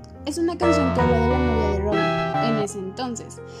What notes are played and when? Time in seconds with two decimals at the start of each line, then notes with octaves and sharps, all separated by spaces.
0.62 F2 A#4 D5 E5
0.98 D#2 F#4 B4 A#5
1.31 D4
1.92 E3 G4 E5 G#5
2.34 D3 E5 G5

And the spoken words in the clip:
Es una canción que habla de la novia de Robbie. En ese entonces,